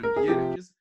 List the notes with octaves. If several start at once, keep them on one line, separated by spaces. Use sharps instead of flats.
A#4
G#4
C3 F3 G4